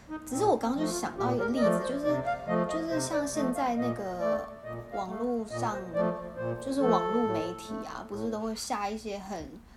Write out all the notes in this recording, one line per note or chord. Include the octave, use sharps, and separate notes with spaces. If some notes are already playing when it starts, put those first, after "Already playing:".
D#4
A#2 C4
C4
F3 A3
F4
A#2 G4
A#4
D#5
F3 A3 D5
C5
C3 D5
F5
F3 A3 D#5
D#5
C3 C5
D5
F3 A3 D#5
F5
A#2 D#5
A3 D5
A#2 D#5
F5
A3
A#2 D#5
C5
F3 A3 D5
A#2 C5
F3 A3 A4
A2
A3
A2